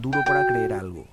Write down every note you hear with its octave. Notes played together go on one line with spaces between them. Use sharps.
G5
F#4 G5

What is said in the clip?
duro para creer algo.